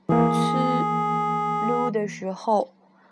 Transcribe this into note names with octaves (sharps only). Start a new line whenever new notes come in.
E3 A#3 G#4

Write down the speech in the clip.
c、lu 的时候，